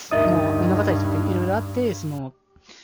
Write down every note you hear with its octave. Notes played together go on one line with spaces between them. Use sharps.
D2 G2 D#4 A#4 D#5 E5 D#6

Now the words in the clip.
もう物語とかいろいろあって、その、